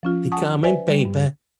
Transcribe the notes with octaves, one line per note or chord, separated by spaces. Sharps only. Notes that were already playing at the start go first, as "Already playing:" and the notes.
F3 C#4 F4
F#5 G#5 A5 C#6 D#6
B4 C5 D5 E5 G#5
G3
G2